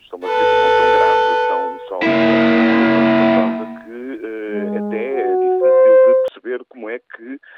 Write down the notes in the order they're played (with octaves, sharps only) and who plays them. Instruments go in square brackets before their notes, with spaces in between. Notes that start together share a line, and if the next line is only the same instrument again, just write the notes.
[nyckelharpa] A4 B4
[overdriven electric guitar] A#3 E4
[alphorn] G#3
F#4
C5